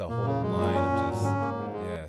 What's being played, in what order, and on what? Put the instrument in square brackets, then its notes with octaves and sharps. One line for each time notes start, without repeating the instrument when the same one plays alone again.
[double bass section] A#2 [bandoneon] A#3
[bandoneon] C#3
[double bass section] F#2 [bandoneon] G#3
[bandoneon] A#2
C#4
A#2
[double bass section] G#2 [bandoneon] F#3
[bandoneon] C#4
A#3
G#2
G#3